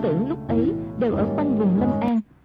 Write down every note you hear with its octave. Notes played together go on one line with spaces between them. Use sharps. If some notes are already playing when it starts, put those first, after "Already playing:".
Already playing: C#2 B2 F#3 A3 D4
B1 A2 E3
G#2 D#3 G3 A#3 C#4
G#2 D#3 G#3 C#4